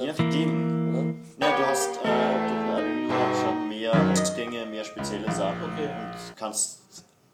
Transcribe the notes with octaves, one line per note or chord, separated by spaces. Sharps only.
E3 A#3
A#3 G4 C#5
E2 A3 A4
D#4
G2 B2
F#2 D#3 F#3
D#5
C#2
A#1